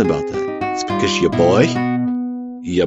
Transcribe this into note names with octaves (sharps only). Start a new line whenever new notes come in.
C4 G#4
G4
D#4
F#4
G3 F4
B2 E4
B3 F#4